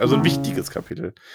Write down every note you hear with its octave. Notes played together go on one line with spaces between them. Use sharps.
D#3
A3
E2
C#3